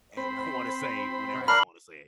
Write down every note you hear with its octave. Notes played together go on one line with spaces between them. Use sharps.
C4 C5 B5
D4 A#4 F5 B5